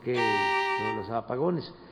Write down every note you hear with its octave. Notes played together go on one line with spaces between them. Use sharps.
G4 A#5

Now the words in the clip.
qué los apagones,